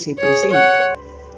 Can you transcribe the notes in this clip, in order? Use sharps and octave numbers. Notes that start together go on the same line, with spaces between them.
G#4 C#5
C#5 F#5